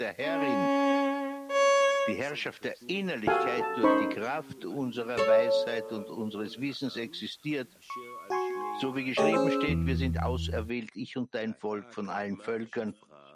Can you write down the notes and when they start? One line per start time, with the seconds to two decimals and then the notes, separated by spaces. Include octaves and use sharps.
0.24 C#4
1.51 C#5
3.27 F#4 G4 A4 F5 G#5
3.58 A4 A5
3.83 C#4 D#4 C5 B5 C#6
5.17 A4 C#5
7.90 C#6
8.30 F#4 G#5 C6 C#6
9.17 A3 G4 G#4 C#5 D#5
9.32 C#4 G#4 C5 E6
9.68 E2 E3